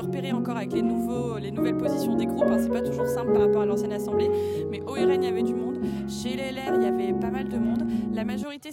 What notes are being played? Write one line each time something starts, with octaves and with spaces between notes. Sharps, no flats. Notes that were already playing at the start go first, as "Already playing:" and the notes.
Already playing: C#3 F#3 F4
B3
D#2 F4
C#3
F#3 D#4
C#4
D#2
F4
D#2 C#5
B4
C#3
B4
G#3 G#4
B3
F#2 G#4
D#3
F#3 F#4
B3
C#2
B2
A#3 F#4
C#2
A#1
G#2